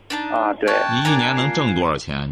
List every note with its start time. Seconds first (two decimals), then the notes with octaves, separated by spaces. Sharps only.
0.10 D4 D#4 A5
0.68 C#4 G5 A5 F#6 G#6
1.05 A#3 D4 G#5 A#5 G#6 D7
1.37 F4 C7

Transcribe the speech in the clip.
啊，对。你一年能挣多少钱？